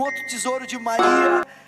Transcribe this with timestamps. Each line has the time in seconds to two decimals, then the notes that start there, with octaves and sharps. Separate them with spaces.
0.05 A#6 C7
0.99 G#3 F4 F#4 D6 E6 F#6 G#6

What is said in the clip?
outro tesouro de Maria,